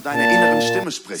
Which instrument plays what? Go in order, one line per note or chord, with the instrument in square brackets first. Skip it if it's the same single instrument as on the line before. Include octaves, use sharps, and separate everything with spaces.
[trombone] A#2 [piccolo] A5